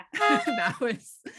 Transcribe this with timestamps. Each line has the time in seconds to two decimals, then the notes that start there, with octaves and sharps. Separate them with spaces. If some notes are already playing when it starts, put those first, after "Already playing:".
0.20 G#4 F5
0.45 F5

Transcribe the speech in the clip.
that was